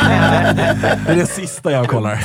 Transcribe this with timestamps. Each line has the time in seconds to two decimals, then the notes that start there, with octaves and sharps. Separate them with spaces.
0.01 G#1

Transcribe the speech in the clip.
Det är det sista jag kollar.